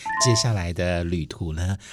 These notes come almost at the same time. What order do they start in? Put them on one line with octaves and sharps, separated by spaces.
A5 A6 A#6 C6 E5